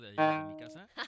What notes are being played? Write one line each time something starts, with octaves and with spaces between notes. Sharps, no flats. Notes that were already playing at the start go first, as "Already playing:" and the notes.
D#3